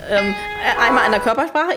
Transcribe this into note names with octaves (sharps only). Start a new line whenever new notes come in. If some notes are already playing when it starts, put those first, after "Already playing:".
G#4
E4 F#4 G4 B4